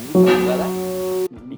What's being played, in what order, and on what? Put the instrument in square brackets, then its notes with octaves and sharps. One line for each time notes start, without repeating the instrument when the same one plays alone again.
[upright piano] F#3